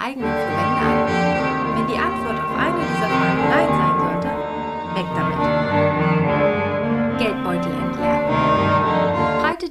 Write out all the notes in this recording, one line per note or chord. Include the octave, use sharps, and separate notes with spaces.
D#2 D3 G4
G2 D#3
D#2 D3
F2 D3 G4
D2 C3 D#3 G4
D#2 D#3 F4
D#2 D#3 G4
D#2 D#3
D2 C3 D#3 F4
F2 D#3 G4
F2 C3 D#3
D2 D3 G#4
D#2 D#3
F2 D3
D2 D3 D#4
D#2 D3
F2 D#3
F2 C3 D#3
D#2 D#3 D4
G2 D#3
F2 D#3
D2 D3 G#3
G2 D3
D2 D3 A#3
D2 D3 C4
F2 D3
D#2 D3
D#2 D3 D4
D2 C3 D#3 D#4
G2 D#3
F2 D3 D#4
D#2 D3 F4